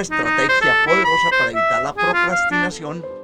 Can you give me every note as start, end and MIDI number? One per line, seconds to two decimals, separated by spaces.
0.11 0.23 63
0.24 0.45 63
0.49 0.60 72
0.61 0.87 69
0.87 1.01 64
1.04 1.28 83
1.32 1.46 72
1.55 1.85 76
1.98 2.10 68
2.13 2.26 65
2.31 2.50 77
2.51 2.65 62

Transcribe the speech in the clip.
estrategia poderosa para evitar la procrastinación